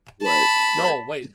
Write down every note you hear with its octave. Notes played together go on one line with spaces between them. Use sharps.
A5 B5